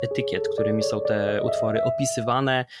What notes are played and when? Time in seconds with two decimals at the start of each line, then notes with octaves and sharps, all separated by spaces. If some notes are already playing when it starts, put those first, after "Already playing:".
Already playing: C#5
0.11 G#4
0.35 A4
0.58 D5
0.81 C#5
1.05 D5
1.29 D#5
1.48 E5
1.52 D#5
1.76 E5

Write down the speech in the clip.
etykiet, którymi są te utwory opisywane.